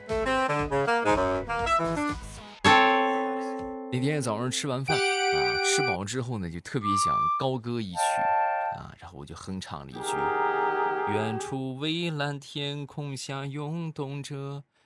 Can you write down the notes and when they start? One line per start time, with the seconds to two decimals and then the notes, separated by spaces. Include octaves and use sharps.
0.09 A3
0.26 C4
0.48 D3
0.71 C#3
0.87 A#3
1.05 G#2
1.16 F#2
1.48 A#3
1.66 E5
1.79 E3
1.96 D4
2.64 C4 A4 C#5
4.88 G4 F#5 D7
6.84 D6
7.95 C#5 D#5 F5 G5 A5
9.97 D#4 G4 G#4 A#4 F#5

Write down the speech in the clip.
那天早上吃完饭啊，吃饱之后呢，就特别想高歌一曲啊，然后我就哼唱了一句：“远处蔚蓝天空下涌动着